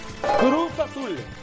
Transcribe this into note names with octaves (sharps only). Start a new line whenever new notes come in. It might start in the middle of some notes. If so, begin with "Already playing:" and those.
D5
G#4
D5
C5